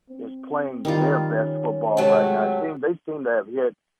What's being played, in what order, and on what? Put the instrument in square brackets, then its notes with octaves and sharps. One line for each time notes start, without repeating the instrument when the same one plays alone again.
[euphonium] C4
[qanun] D#3 G3 F4
[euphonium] C#4
[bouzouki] C3 F#3 A3 [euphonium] G#3